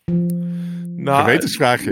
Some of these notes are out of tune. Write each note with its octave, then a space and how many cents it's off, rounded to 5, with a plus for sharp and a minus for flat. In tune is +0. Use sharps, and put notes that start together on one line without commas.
F3 -10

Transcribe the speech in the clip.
nou, Gewetensvraagje.